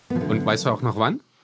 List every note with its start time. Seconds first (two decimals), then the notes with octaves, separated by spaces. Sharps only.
0.10 B3
0.15 F3
0.21 D3